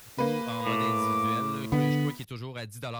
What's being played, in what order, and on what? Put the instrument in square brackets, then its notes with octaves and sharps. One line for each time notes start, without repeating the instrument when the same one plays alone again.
[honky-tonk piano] A#3 B4
[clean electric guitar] A2 [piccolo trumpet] D6
[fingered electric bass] D3 [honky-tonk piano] B3 [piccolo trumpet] B5